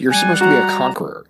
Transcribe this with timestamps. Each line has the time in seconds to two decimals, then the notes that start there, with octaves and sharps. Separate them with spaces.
0.11 G3 F#5 G#5
0.41 F#4 A#5